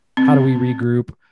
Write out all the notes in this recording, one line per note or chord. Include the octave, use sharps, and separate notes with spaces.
C4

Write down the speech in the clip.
how do we regroup